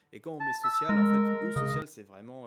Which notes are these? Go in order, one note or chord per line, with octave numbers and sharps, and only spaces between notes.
A5
E6
G#3 A#4
C#3 D#5